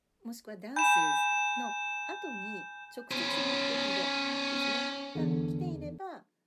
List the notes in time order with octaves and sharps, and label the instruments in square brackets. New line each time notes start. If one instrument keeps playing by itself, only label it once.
[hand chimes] G#5 B5 [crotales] G6 E7
[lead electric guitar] C#4 C5
[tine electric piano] E2 D3